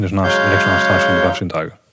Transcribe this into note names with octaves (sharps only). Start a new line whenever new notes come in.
C#3 F#3 G#3 C#5 F5 G6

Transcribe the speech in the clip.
Dus naast, rechts naast Huis van de Vijf Zintuigen.